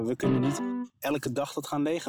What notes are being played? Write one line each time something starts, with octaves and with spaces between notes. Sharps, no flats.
D3 G3 A3 D#4
E4 F4 G4
B3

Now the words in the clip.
we kunnen niet elke dag dat gaan legen.